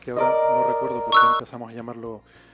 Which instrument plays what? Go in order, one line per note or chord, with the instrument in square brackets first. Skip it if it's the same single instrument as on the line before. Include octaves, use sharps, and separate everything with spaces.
[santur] A#4 D5 D#5
[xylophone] C#6 E6 F#6